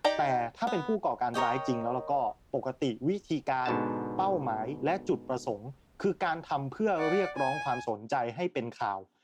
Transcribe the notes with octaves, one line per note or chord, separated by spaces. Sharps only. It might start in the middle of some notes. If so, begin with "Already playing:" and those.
D#4 G4 D5 G5 A#5
B3
A#4 C#5 D#5 G5
G#2 B2 D3 A5
D5 F#5
G#5